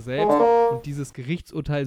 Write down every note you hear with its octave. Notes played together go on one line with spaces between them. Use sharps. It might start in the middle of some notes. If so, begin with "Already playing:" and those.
G#3
D3
A#3